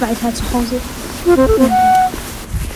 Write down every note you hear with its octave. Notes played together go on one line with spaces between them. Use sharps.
F4
C4
A4
C4
F#5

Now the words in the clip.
weiter zu Hause. Mhm.